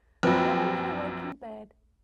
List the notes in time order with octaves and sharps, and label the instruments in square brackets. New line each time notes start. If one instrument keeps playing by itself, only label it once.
[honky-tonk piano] A#1 F#2 [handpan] F3 C4 B4